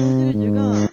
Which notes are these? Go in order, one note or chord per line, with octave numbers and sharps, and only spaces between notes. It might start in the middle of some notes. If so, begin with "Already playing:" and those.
Already playing: C3
G#2